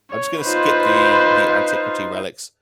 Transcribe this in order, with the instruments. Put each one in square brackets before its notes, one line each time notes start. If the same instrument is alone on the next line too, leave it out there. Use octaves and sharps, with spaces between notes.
[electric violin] C#5
[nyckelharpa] D#4 F4 [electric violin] B4 C5